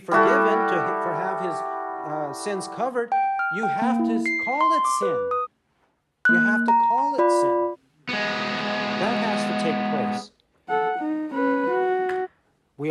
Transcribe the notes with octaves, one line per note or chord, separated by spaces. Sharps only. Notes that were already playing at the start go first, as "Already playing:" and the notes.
G3 E4 F#4 A4
G5
F6
G5
A#3
E4
C7
C6
D6
B4
D#6
A#3 F#6
A#5
F4 D5 B5
G#3 B3
A4 F#5
D#4
C#4 B4
F#4